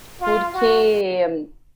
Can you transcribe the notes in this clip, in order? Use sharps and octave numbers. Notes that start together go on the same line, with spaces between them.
F4
F#4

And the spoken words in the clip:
Porque